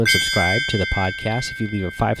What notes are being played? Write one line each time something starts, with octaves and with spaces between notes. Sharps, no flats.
G6 C7 C#7 G7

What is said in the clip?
and subscribe to the podcast. If you leave a five